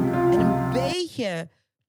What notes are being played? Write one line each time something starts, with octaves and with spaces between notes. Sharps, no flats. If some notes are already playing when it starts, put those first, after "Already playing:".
Already playing: C#2 C3 F3
F4
C#2 C3 F3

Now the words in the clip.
En een beetje